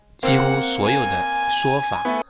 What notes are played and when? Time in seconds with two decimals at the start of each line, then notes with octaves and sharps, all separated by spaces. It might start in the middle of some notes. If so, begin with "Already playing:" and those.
0.23 A#3 C4 F#5
0.84 G#5
2.05 A3 B3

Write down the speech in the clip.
几乎所有的说法